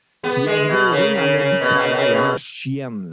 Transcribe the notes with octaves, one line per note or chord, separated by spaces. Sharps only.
B3 G#4 B4
G#3
B2
C#3 A#4 C#5
C#3
C#3
B2 B4 D#5
C#3
A#4 C#5
C#3
G#4 B4
B2